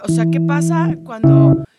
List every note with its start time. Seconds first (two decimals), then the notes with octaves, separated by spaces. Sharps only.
0.09 E3
1.24 C#3 E4